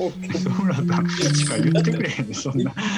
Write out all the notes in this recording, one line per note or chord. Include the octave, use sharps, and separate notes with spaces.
F#3
F3
D3
E3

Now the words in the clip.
磯村さんしか言ってくれへんね、そんな、